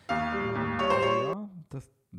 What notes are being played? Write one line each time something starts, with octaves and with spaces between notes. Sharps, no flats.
D#2 F5
G3
D#2
G3 C#5
C5
G3 C#5